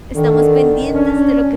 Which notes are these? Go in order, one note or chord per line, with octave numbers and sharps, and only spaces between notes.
D3 D#3
C#4 D4